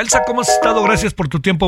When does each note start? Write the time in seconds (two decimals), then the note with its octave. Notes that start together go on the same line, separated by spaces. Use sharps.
0.12 B4 D#5 F#5 G5 A#5
0.48 G#4 B4 D#5 F#5
0.62 E4 C#5 D#5 D6 D#6
0.83 B4 A#5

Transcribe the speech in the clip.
Elsa, ¿cómo has estado? Gracias por tu tiempo.